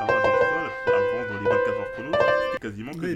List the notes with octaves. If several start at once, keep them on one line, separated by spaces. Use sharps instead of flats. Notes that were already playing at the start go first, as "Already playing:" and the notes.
Already playing: G5
C5
C5
B4
C5
B4
B4
C5
D5
C5
D5